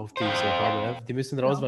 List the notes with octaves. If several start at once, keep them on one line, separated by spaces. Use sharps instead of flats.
C5 F5 G5